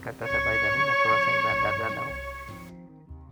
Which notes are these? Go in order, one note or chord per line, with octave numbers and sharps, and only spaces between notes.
C#5 C#6